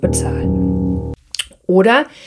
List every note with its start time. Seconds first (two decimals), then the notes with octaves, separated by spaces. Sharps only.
0.03 D#1
0.44 F#2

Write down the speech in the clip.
bezahlen? Oder